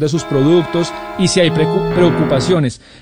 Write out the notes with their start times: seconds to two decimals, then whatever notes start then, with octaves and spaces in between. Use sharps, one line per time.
0.15 G#3 E4 F4 F5
1.45 E3 G#4 E5 A5
1.91 A#1 B2 C#4 F4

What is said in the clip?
de sus productos y si hay preocupaciones,